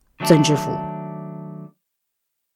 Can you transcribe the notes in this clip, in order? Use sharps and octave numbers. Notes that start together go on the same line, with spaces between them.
D#3 F#3 A3 C#4 D4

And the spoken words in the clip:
增值服务，